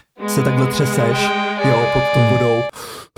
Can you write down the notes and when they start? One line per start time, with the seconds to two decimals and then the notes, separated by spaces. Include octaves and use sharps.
0.19 G#3 B3
1.12 G5
1.57 G#4 D5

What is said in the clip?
se takhle třeseš, jo, pod tou Hmm. vodou,